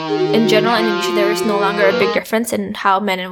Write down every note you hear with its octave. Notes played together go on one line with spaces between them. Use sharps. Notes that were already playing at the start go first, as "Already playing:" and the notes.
Already playing: D#3
G#4
F#4
G#4
F#4
F#3
F3 F4
F#4
F4
F#4
G#4
A#4
A#3 B4
G#3 A#4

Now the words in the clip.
in general in Indonesia there is no longer a big difference in how men and